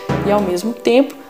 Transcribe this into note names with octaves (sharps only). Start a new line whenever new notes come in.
D#2 C#3 E3 G3